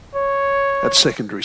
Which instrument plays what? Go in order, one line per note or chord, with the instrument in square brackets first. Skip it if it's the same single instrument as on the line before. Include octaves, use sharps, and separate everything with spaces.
[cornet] C#5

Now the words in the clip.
at secondary